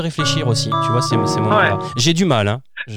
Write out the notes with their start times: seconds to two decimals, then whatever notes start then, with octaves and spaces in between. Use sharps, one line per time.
0.19 A#2 D3 C#4
0.72 E4 D6
1.11 D#3 E3 F#3 A#3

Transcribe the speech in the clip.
réfléchir aussi, tu vois, ces, ces moments-là. J'ai du mal, hein.